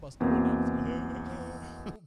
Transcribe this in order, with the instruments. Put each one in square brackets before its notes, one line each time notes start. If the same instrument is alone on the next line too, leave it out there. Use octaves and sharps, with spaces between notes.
[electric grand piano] E2 B2 A#3 C4